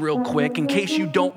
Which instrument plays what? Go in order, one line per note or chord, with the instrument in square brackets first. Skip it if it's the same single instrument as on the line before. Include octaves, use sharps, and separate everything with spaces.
[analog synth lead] B3
B3
C#4
D#4
C#4